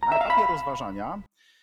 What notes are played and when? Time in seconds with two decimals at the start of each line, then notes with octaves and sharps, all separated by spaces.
0.03 A#5
0.12 E5
0.21 F5
0.30 B5